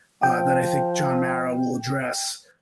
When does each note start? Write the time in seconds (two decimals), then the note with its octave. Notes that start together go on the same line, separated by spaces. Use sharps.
0.23 F3 G5